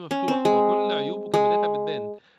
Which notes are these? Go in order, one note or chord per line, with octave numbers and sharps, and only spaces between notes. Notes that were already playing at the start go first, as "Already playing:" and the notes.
C#4
C4
G#3
G#3